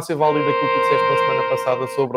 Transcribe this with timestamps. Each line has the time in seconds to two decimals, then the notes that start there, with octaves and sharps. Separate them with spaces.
0.23 A#4 C5